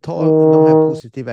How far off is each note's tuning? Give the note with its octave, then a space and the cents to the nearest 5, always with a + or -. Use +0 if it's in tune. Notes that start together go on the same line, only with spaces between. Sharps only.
D#3 +20